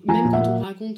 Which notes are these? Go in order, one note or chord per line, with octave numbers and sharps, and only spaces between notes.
F3 G#5 A#5
A#2
E5 F#5
A#3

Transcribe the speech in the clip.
même quand on raconte